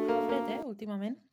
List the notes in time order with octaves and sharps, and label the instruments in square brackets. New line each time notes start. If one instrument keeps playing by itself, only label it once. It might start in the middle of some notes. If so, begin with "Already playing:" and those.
Already playing: [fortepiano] A3 [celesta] D4 F#4 A4
[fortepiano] A#3
A#3